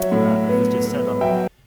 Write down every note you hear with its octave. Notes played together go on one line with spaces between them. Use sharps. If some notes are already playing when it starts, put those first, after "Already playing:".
Already playing: F#3 C#5 E5
A2
B3
B3
F#3 E5 G5